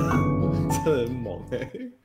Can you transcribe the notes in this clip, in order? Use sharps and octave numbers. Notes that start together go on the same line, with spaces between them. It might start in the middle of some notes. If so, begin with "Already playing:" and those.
Already playing: G1 F#2 C#3 E3 D6
G1 C#6
F#2 C#3 E3
A5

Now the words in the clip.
这很猛哎、